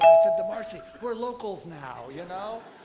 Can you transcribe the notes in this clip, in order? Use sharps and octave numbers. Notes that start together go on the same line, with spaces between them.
E5 G#5